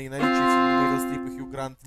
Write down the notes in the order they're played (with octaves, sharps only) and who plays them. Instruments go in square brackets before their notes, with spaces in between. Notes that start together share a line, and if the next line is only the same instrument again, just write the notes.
[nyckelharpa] C4 F4